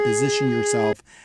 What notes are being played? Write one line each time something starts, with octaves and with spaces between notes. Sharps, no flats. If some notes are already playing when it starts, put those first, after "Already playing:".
Already playing: G#4
G#4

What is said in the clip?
position yourself